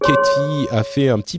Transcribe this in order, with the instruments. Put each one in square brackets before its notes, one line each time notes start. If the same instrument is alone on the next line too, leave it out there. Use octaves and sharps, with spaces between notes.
[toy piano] G#4 C#5 C6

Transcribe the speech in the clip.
Ketfi a fait un petit